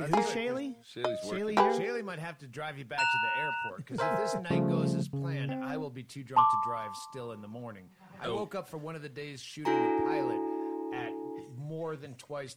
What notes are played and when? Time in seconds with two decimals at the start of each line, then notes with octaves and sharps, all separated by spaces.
0.13 A#3 G#4
1.04 D#5
1.57 G4 G#4 B4
2.98 A#5 F#6 E7 F7
3.98 A#4 C5 E5 G#5
4.50 C#3 F3 G3 A3
5.13 C#3
5.49 C4
6.36 A5 C6 D6
9.65 D4 E4 F#4 A4 G#5 A#5